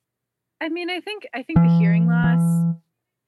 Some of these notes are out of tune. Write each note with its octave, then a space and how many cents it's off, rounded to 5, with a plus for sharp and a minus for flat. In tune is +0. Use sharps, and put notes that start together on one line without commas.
E3 +40
E3 +35